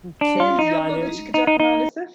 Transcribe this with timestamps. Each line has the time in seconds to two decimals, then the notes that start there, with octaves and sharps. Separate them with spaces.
0.21 D4
0.40 F4
0.59 D#4
1.34 D#4
1.47 D#4
1.60 D#4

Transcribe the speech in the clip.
kim El Diablo da yani çıkacak maalesef.